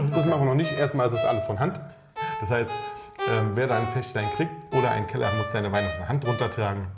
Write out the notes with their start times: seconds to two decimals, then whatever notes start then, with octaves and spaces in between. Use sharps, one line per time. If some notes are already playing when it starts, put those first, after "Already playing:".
0.13 E5
0.64 D#5
1.15 E5
2.17 A4
2.68 G#4
3.19 G4
3.71 F#4
4.21 G#4
4.72 A4
5.23 D5
5.75 D#5
6.26 D5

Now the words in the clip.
Das machen wir noch nicht. Erstmal ist das alles von Hand. Das heißt, ähm, wer da ein Fächlein kriegt oder einen Keller, muss seine Weine von Hand runtertragen,